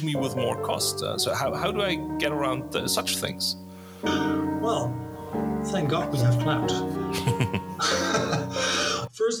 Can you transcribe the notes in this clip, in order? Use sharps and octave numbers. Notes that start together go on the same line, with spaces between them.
G2 D3 G3 C5
C5
A4
G4
F#4
D#2 D3 F#3 F#4
F#4
D#4
D#4
D#4
D4
F#2 F#3
F#2 D3 G3 D#4
D#4
D#4
D2 D3 G3
D4
D4
D#4
F#2 D#3 F#3 F#4
G4
A#4
F#2 F#3 C5
D5
D5
C5
D5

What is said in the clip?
me with more cost. Uh, so how, how do I get around th- such things? Well, thank God we have cloud. First